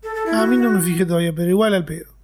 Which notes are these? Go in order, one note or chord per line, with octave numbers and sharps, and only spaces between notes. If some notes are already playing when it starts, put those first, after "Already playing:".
A4
A4
E4
F#4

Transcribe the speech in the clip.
A mí no me fijé todavía, pero igual al pedo.